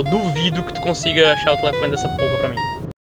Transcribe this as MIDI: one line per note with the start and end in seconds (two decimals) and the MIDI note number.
0.06 0.35 77
0.35 0.46 70
0.52 0.72 65
0.75 0.95 77
1.03 1.16 76
1.25 1.44 80
1.48 1.72 77
1.73 1.88 71
1.96 2.17 78
2.18 2.48 73
2.57 2.75 82